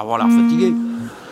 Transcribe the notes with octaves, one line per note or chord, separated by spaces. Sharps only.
A#3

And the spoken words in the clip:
avoir l'air fatigué.